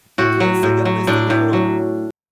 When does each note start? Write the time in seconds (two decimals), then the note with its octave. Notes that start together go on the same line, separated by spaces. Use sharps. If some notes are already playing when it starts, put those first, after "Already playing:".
0.18 A2 F#4
0.40 F#3
0.63 A2
0.85 F#3
1.07 A2 D4
1.30 A2
1.53 F#3